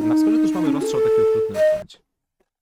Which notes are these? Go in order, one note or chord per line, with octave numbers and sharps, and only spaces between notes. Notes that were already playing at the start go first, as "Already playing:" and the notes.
Already playing: D#4
D#4
C#4
A4
D#5